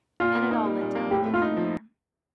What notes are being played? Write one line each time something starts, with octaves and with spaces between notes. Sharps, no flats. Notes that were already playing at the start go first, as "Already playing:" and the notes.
A#2 F4
A#3
D#4
G3
A#2
A#3
A2 G4
A3
F4
D#4
F3